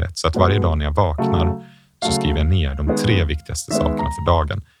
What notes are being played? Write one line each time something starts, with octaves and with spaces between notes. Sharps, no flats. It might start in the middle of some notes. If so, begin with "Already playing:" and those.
B2 G#3 B3
C#3 F#3 A3
C#3 F#3 A3 F5
D#3 G#3 B3
D#3 G#3 B3 E5
A#5
C6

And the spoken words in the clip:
ett. Så att varje dag när jag vaknar så skriver jag ner de tre viktigaste sakerna för dagen